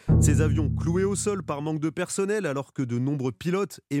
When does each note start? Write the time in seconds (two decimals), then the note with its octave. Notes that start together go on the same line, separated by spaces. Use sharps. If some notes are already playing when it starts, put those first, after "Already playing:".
0.09 D#2 A2 D#3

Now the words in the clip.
Ces avions cloués au sol par manque de personnel alors que de nombreux pilotes et